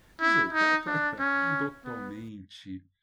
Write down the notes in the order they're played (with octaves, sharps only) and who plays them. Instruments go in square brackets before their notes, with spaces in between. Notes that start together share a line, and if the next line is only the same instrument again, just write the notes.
[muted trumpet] E4
D#4
D4
C#4
B3